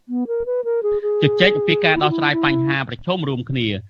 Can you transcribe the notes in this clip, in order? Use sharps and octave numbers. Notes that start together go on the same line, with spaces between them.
B3
A#4
B4
A#4
G#4
G#4
E4
F#4
E4
E4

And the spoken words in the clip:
ជជែកអំពីការដោះស្រាយបញ្ហាប្រឈមរួមគ្នា